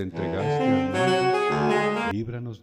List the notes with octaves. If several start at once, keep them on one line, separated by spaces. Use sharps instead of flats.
E2
D3
C4
F#3
F#4
G#4
D2
G#3
A#3